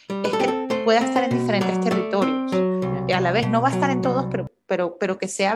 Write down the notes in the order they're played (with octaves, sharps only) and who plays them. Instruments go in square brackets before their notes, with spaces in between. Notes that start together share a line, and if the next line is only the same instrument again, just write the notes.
[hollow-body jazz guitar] G3
B4
A4
C4 G4
A4
A3 C5
C4
C5
B2
F#3 D5
A3 D5
C4 D5
F#3
C2
C2
B2
F#3
C2